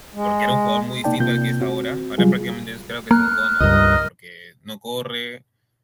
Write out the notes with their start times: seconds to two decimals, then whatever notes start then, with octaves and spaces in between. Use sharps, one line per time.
0.14 G#3
1.04 C3 A#3 D#4 D5 G5 A5
1.20 C3 A#3 F4 G6
1.60 C4 F#4
2.18 C3 F#3 G3 F4 G#4
3.11 A#3 F6 F#6
3.60 C#2 G2 A#4 D#5